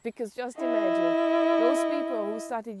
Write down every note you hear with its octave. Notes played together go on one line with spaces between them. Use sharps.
E4 D#5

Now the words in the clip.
Because just imagine those people who started